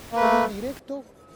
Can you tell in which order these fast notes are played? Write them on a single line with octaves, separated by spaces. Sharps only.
A#3 B4 A3